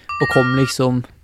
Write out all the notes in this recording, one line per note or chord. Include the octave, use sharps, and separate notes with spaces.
D6
A#6
F6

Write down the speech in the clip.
Å komme liksom